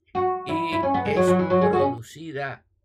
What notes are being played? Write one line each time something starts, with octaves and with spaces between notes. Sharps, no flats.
F#4
E4
E4
C#4
B3
G#3
F#3
F#3
E3
F#3
G#3
F#4
C#4